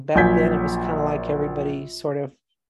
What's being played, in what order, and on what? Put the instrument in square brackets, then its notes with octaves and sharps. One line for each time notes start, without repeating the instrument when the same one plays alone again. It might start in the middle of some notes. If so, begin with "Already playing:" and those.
[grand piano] A#1 F#3 G#5 G6 G#6 B6